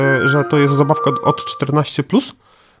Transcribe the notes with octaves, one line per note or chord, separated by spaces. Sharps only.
F4 G6
F6
F4
D#6
A#4 D6
A#4
C5